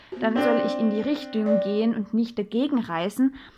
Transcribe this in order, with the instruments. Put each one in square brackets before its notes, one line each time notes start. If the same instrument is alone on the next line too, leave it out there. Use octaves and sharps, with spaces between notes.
[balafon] B3 F#4
[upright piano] C4 D4 [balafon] A4
[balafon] D5